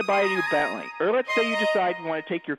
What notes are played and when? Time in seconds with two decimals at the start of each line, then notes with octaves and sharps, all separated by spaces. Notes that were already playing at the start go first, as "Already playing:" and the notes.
Already playing: D#6
0.11 C6
0.23 A#5
0.35 G#5
0.47 A#5
1.29 D#5 C6
1.54 A#5